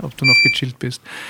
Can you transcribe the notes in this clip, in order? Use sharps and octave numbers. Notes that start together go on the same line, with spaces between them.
D7